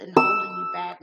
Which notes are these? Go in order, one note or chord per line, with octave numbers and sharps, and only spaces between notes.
E6